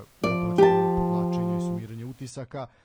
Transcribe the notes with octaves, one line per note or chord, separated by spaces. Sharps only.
F3 D5
G4 A5